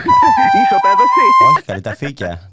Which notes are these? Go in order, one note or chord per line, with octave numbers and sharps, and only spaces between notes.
B5
A5
G5
B5
B5
C6